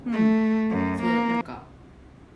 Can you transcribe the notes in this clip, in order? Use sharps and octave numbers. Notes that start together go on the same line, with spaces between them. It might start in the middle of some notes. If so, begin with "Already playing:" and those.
A3
F#2
A#3